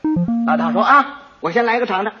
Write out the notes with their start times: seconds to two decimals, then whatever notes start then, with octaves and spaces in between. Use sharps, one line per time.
0.04 D#4
0.16 F3
0.28 A#3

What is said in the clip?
老大说啊，我先来个尝尝。